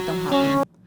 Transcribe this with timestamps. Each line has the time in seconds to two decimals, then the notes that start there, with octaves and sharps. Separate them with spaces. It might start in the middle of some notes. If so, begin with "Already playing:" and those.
Already playing: F#3
0.31 F#3 C#4
0.41 D3